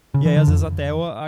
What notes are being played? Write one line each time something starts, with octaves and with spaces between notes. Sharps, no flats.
C#3
E3
D3
F2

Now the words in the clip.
E aí, às vezes, até a